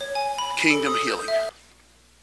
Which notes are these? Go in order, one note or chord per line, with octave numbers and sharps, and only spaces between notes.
C#5
G#5
B5
A4
D#6
G6
E5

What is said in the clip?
kingdom healing.